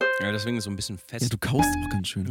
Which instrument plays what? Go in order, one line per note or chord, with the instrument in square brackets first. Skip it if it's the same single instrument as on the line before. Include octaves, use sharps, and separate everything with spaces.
[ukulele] C5
[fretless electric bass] D#1 E2 D4 [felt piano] G#5 G#6